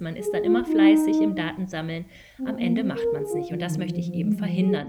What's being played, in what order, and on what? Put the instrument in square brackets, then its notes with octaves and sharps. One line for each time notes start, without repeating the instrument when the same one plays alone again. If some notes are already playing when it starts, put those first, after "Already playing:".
[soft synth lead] G#4
F4
D#4
C4
A#3
C4
A#4
G#4
F4
F3
D#3
F3
F3
G#3
F3
G#4